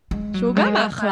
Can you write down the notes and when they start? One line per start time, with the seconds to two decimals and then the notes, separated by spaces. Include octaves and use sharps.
0.11 G#3
0.34 F#3
0.57 G#3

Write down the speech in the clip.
שהוא גם אחלה.